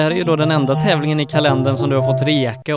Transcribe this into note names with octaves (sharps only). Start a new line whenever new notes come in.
A#3
D3
C3
D#3
D#3
C3
A#2
A2
A#2
C3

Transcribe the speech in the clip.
här är ju då den enda tävlingen i kalendern som du har fått reka